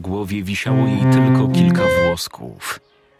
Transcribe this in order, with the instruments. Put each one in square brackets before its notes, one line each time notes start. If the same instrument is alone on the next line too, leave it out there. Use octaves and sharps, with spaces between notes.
[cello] C3
C3
F3
C5